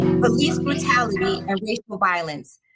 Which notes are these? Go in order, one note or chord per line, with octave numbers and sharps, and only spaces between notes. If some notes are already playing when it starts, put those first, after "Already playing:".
Already playing: F#2 C#3 E3 B3 F#4